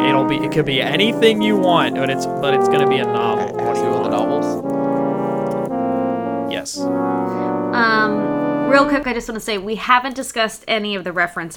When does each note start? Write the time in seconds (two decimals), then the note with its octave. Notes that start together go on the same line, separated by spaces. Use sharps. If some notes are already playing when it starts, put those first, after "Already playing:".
Already playing: B2 G#3 B3 D#4
0.28 C#3 E3 G3
0.82 D4
1.36 C3 F3 A3 C4 D#4
1.91 F4
2.44 B2 G3 A#3 G4
2.98 G#4
3.52 A#2 F3 A3 C4 G#4
4.06 D4
4.60 C#3 E3 G3 A#3 C#4
5.14 C#4
5.68 A2 F3 A#3 C4
6.22 C#4
6.76 A#2 F#3 B3 C#4
7.30 D4
7.84 C#3 E3 G#3 B3 D4